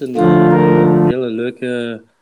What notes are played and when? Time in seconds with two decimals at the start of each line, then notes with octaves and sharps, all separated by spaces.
0.16 D3 F3 A3 F4
0.51 A#4